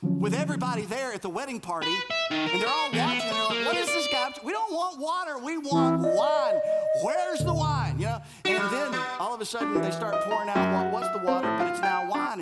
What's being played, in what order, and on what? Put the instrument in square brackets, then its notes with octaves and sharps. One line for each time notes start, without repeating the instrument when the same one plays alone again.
[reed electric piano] D3 F3 F#3 C#4
[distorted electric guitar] B4
E5
D#3
A#4
C#5
E2
B3
E5
C#5
A#3
F4
D5
[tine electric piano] E3 C4 [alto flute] E4
[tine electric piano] D5 [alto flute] D#5
[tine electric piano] D#2 A#2 D3
[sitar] F#4
G3
B3
[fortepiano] D4
E3
D#5
A#5
F#2
F#4
E5
C4
A2
F4
G5
D4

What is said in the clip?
with everybody there at the wedding party. And they're all watching. They're like, what is this guy? We don't want water. We want wine. Where's the wine? You know? And then all of a sudden they start pouring out what was the water, but it's now wine.